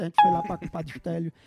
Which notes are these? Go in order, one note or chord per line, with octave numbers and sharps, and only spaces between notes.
G#5